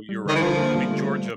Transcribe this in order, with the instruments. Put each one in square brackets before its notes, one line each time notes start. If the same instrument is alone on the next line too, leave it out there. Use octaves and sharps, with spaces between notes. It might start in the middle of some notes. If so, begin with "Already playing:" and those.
[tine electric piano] G3
[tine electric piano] D3 [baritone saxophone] D#3
[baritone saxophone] E3
[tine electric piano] D3 [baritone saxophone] F3
[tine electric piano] A#3
G3
A3